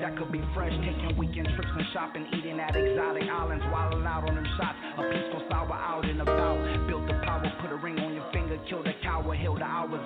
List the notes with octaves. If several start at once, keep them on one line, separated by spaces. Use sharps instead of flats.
E1
D3
A#1
E2
D#3
G1
A#1
E3
E1
A#2
G4 G#4 D#5 G#6 A6 F7
E4 C5 G#6
D#4 G4 A#4 E5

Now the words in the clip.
That could be fresh. Taking weekend trips and shopping, eating at exotic islands, wilding out on them shots. A peaceful sour out and about. Built the power, put a ring on your finger, killed a coward, held the hours